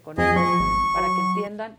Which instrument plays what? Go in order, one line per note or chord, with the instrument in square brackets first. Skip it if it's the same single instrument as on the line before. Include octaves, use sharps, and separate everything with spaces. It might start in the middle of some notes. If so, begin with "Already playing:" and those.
[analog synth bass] F2 [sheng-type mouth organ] G#4 D#5
[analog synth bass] F3 [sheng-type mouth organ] C#6
[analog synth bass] G#1
F#3